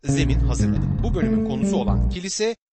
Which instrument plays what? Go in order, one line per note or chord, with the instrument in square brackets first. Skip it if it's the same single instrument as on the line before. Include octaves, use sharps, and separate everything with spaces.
[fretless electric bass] C#3
A#1
G#2
F#1
E1
A3
G3
A#1